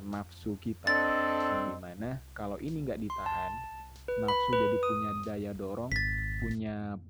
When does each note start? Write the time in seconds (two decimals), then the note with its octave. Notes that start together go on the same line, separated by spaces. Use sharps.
0.87 C4 D4 A4 D#5 A6
3.10 C6
3.26 A5
4.08 B4
4.28 B5
4.53 B4
4.83 D#6
5.92 G#1 A6 B6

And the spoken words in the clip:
nafsu kita. Yang di mana kalau ini nggak ditahan, nafsu jadi punya daya dorong punya